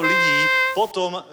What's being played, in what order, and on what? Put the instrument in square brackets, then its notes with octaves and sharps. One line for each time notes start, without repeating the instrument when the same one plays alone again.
[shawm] C5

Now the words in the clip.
lidí potom